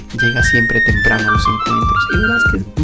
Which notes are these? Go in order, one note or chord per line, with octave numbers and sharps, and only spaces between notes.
G6
A#6
A6
G6
D6
C6
E6
D6
F6
G6
F6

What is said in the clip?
llega siempre temprano a los encuentros y verás que